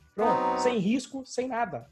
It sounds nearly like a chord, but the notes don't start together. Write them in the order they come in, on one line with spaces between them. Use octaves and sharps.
B3 D#4 C4 F#3